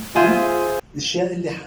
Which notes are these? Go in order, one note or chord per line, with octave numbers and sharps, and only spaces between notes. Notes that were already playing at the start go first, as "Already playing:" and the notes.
F4 G#4 C5 E5 G#5